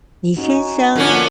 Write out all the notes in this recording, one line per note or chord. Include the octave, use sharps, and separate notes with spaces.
C#4 D#4 F#4
D3 F3 B3 C#4 A#4
A#3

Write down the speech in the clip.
你先生